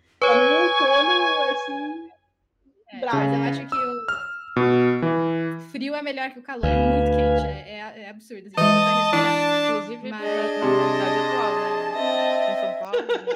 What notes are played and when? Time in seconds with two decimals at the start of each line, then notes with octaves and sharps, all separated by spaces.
0.22 B4 C#5 G#5 C#6
3.13 C#3
3.72 E6
4.08 F6
4.56 B2
5.02 E3
6.63 D2 B4 F5 G#5
8.57 E3 G#3 D#5 A5
9.13 E3 D4 E4
10.19 D4 G#4 D#5
10.62 C3 A5
11.94 C4 D#5 E5